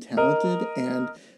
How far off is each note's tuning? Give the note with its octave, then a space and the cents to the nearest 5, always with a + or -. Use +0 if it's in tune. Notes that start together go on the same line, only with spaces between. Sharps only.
A#4 +0 D#5 +0